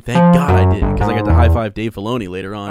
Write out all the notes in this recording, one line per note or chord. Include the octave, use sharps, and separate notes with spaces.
F3
F#2
G1
G#2
E2